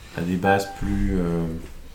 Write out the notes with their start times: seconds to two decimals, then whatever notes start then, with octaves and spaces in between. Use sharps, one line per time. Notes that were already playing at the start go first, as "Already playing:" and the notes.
0.45 G5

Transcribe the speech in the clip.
à des bases plus, euh,